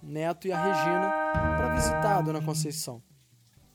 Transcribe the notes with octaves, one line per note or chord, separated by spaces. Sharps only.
D#4 G5
D#2
D#3